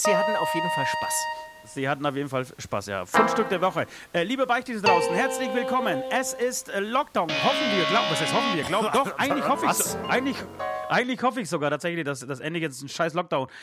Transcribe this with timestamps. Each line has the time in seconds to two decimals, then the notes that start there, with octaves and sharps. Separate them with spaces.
0.05 D#5 A#5
3.14 E3 A#3 C4
4.86 C4 A#4 A5
7.29 C#4 D#5
9.30 C5 D5 F5 D6 E6 G#6
9.52 C2 A3 B5
9.85 E1 F2 A3 G4
10.03 F#1 C6 F7
10.59 C#5 D#5 F#5 C6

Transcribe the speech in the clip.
Sie hatten auf jeden Fall Spaß. Sie hatten auf jeden Fall Spaß, ja. Fundstück der Woche. Äh, liebe Beichtis draußen, herzlich willkommen. Es ist äh, Lockdown. Hoffen wir, glaub, was heißt hoffen wir? Glaub, doch, eigentlich hoffe ich, so, eigentlich, eigentlich hoffe ich sogar tatsächlich, dass das Ende jetzt ein scheiß Lockdown.